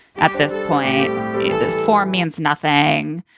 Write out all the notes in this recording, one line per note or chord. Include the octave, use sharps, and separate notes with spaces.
G3 G4
D4 C5
G3 A4
D4 C5
A2 G4
G3 C4 A4
A2
G3 C4 A4
E3 A4
G3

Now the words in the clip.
at this point. It- Form means nothing.